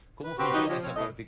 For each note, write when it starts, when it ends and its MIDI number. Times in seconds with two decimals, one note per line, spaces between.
0.23 0.36 71
0.38 0.51 60
0.38 0.65 66
0.38 0.65 67
0.38 0.65 71
0.54 0.68 53
0.54 0.68 54
0.54 0.68 63
0.68 0.90 53
0.68 0.77 67
0.68 0.77 73
0.68 0.77 75
0.83 0.95 60
0.83 0.95 73
0.83 0.95 89
0.96 1.05 45
0.96 1.06 69
0.96 1.05 75